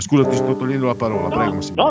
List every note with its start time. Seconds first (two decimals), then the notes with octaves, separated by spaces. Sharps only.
0.23 C3 G3 D4 G#4 D#5
1.12 D3 G3 D4 G#4 D#5